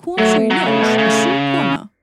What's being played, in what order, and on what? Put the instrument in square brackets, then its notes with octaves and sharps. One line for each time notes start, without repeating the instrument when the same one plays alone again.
[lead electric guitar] F#3 [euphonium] A3
[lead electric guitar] F#3
[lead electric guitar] C#3 [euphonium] A3
[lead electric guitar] B2
C#3